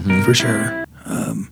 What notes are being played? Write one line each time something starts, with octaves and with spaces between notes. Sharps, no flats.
B2 A#4
G3 C4 E4